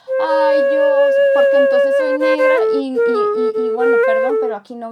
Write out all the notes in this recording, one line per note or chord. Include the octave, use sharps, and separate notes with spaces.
C5
C#5
C5
C5
C5
A4
A#4
G#4
A4
A4
A#4
C5
A4